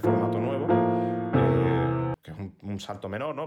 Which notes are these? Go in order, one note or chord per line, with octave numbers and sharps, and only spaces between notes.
A2 F3 A#3
A2 F3 A#3
E2 C3 E3 A3